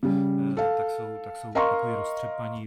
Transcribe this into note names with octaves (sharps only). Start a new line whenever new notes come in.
C#3 G3
A4 F5
A#4 D#5 F5 A#5 C6 C#6